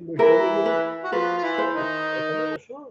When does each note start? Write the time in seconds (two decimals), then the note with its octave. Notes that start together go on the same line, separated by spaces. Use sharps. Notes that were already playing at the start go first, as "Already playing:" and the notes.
0.18 E3 E4 A#4
0.66 B4
1.04 F#4
1.12 F3 F4 B4
1.38 F4
1.43 E3 E4
1.58 C5
1.74 D#3 D#4